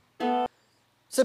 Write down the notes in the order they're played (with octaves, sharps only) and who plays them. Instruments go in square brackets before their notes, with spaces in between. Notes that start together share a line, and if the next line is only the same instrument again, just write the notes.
[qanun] A3 B3 [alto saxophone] A4